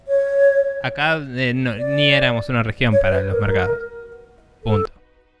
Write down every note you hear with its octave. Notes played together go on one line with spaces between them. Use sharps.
C#5
D5
C#5
B4
A#4
A4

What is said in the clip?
acá eh, no- ni éramos una región para los mercados. Punto.